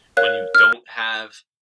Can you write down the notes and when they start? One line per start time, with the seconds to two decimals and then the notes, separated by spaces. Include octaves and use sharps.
0.17 A#4 C#5 F5 F#6
0.55 F6